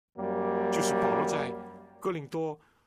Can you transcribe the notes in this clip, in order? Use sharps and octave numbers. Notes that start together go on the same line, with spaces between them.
F#2 G3 A#3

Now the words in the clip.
就是保罗在哥林多。